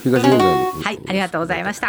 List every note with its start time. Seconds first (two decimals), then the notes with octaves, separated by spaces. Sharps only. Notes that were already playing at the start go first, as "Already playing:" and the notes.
0.16 B3
0.24 C#4
0.32 G#3
0.39 F#4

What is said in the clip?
東銀座に。はいありがとうございました。